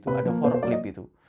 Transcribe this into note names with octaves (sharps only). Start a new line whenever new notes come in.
C3 B4
F3 A#3
B2 C5
C5
F#3 A#3 D5
D#5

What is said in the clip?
itu ada forklift itu.